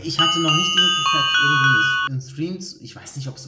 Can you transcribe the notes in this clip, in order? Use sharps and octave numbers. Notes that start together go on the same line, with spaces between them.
D#6 F#7
D#6 F7
G6 F#7
C#6
F#6
F#6